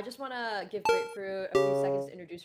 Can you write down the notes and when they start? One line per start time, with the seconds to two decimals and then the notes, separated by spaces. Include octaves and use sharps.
0.85 A#4 A5
1.55 C#3 G4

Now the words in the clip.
just want to give Grapefroot a few seconds to introduce